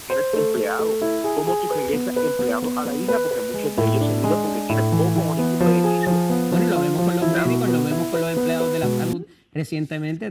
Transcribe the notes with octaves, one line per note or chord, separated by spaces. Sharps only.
C5
A3
A3
A3
E4
G#4
G#4
B4
B3
B4
B3
B3
B3
B4
B4
G#3
A2
D4
G#3
D4
A2
E3
E3
B3
F3
G#4
F3
B3
F3
F4
F3
E4
B2
B3
E4
B4
B3
B4
B2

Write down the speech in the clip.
tienes empleados, cómo tú regresas empleados a la isla, porque muchos de ellos se han ido porque tienen pocos o ningún beneficio. Bueno, lo vemos con los médicos, lo vemos con los empleados de la salud recientemente